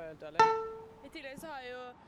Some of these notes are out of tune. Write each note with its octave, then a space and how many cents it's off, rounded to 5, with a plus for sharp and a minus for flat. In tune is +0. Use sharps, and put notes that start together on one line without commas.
A4 +20